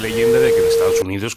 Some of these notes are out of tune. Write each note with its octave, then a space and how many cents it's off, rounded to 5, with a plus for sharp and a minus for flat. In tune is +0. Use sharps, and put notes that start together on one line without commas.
A#4 -25